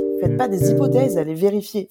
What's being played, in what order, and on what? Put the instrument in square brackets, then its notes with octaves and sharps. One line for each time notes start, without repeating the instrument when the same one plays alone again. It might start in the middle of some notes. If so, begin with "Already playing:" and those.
Already playing: [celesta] D4 G4 A#4 D5
[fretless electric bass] A#2 D3
[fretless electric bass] C3 D#3 [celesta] D4 G4 A#4 D5